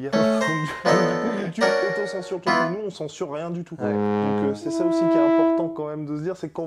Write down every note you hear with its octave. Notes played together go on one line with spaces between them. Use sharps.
A3 C#4
C5 A#5
F3 B3 D4 D#4 A4 C#5
C#4 D4 F#4 A#4 D5 A#5
E3 B3 E4 F4
G#2
E4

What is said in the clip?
gars. donc, du- donc du coup YouTube auto-censure le truc mais nous on censure rien du tout. Ouais. Donc euh, c'est ça aussi qui est important quand même de se dire, c'est quand